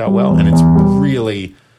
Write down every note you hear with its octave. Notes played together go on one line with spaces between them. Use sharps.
G3
E2
E2
G3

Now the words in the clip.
out well. And it's really